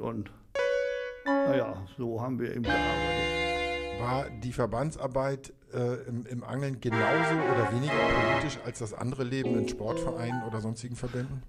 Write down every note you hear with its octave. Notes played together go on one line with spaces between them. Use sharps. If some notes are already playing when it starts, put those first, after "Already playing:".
B4 C#5
C#4 B5 A6
C#2 D4 F4 B4 F5 G#5 G6
E4 G4 A#4 F5
C4 C#4 F#4
E2 A#2 C#4 D#5 E5 C6
A#3 C4 D4 E4 F#4 G#4
E3 E4 B4 C5
G5 A5 F#6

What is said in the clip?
Und naja, so haben wir eben gearbeitet. War die Verbandsarbeit äh, im, im, Angeln genauso oder weniger politisch als das andere Leben in Sportvereinen oder sonstigen Verbänden?